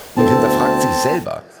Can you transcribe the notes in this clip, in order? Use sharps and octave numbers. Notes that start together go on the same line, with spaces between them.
D2 B3 C4 E4 A4 A5